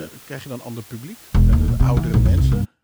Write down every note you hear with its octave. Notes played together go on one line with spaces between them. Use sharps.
E1
D#2
A#2
C3
E3
A#1
F2
C2
G2